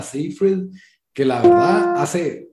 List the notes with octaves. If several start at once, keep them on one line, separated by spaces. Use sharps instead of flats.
F4